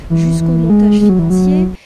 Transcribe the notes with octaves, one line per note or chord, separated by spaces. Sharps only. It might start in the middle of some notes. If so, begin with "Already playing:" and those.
E3
E3
G#3
G#3
F#3
E3
F#3